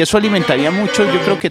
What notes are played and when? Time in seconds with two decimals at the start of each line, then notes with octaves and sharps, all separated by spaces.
0.23 A2 D4
0.38 A#3 B3
0.58 A#3 C4
0.86 D4 B4 C#5
1.06 C3 C4
1.20 D#3 D5